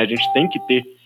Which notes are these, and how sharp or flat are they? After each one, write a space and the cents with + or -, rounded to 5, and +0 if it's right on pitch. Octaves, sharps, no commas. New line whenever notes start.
G4 +0